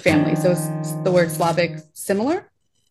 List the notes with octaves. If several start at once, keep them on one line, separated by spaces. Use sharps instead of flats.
D#3 F3 G3 C#4 D4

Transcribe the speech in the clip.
family. So is the word Slavic similar?